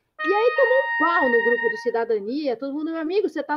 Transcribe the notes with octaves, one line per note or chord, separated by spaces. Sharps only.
D#5
A#5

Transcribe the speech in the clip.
E aí tomou um pau no grupo do Cidadania, todo mundo, meu amigo, você está